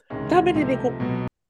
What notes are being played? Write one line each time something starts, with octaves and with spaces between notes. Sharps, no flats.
C#2 C3 D#3 G#3 C#4
C3 F3 A3 C4 D#4
B2 F#3 B3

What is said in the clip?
Tämä meni niin kuin,